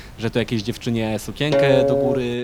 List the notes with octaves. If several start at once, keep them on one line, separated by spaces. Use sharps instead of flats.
C#3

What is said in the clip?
że to jakieś dziewczynie sukienkę do góry